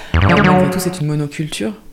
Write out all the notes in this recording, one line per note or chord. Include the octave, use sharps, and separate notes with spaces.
E2
G2
F3
G#3
F#3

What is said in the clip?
Malgré tout, c'est une monoculture.